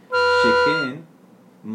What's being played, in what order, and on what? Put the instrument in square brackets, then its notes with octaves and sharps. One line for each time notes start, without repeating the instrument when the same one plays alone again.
[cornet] B4 [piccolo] F6